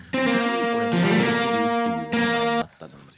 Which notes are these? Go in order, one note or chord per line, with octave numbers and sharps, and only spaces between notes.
C4
A#3
F3
G3
A3
A#3
A#3